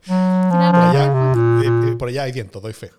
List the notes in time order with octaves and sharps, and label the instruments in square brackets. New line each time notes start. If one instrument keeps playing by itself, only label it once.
[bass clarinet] F#3
F3
F3
C#3
C3
A#2
A#2